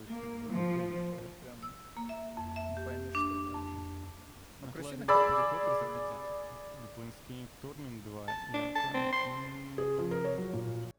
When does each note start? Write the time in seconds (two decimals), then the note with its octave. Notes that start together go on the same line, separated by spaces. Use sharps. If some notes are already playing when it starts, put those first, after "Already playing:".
0.10 A#3
0.49 F3
1.63 E6
1.97 A#3
2.09 E5
2.37 F2
2.56 E5
2.77 G4
3.15 D4
3.54 F2
5.08 G#4 D5 B5 E6
8.28 A5
8.54 D4
8.76 A5
8.94 C4
9.12 C6
9.78 G#4
9.99 F3
10.11 A#4
10.25 C#5
10.38 F#3
10.53 A#2